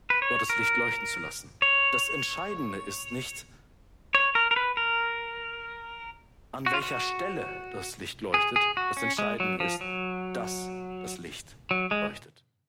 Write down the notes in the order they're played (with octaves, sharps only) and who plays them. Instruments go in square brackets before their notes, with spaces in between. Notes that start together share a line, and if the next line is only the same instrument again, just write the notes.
[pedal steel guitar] B4
C#5
A#4
C#5
C#5
A#4
A#4
B4
A#4
F#4
F4
F#4
G#4
G#4
F#4
C#4
G#3
F#3
F3
F#3
F#3
G#3